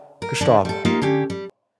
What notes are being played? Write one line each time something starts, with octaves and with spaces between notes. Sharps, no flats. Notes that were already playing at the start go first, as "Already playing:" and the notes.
A#4
D3 D4
G3 A4
A#3 D#4 F4 G4
D3 C#4 G4
G3